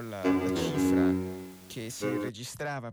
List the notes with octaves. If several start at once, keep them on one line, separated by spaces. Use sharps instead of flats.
F#2
F#2
E2
F#2
G#2